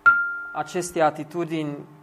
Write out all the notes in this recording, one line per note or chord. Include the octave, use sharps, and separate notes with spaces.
F6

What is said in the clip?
acestei atitudini